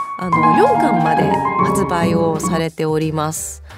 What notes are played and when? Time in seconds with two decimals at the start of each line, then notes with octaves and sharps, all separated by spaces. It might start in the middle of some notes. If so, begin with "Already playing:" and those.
Already playing: C#6
0.32 D#3 A#3 D#4 C6
0.43 G#5
0.54 G#5
0.64 F5
0.74 D#3 A#3 D#4 F5
0.85 F5
0.96 G5
1.06 G#5
1.17 F2 C#3 G3 G#5
1.31 A#5
1.45 C6
1.58 F2 C#3 G3 C#6
2.01 G2 F3 G#3
2.43 F3 C#6